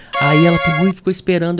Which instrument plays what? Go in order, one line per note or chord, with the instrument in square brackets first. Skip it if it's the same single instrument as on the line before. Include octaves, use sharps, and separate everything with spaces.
[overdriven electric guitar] C#5 [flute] F5